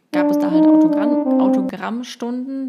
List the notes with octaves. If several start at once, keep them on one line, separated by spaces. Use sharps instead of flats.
D4
D#4
D4
C4